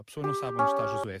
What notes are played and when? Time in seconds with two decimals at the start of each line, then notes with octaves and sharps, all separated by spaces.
0.24 G4
0.59 C#4